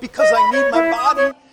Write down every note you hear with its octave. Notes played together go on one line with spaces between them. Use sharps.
D#5
B5
C#5
E4
D#6
C#5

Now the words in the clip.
because I need my body